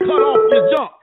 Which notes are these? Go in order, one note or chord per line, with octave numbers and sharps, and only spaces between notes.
F#4
A4
A4
C#5